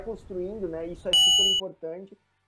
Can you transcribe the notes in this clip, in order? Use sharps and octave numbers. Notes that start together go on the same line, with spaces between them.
F#7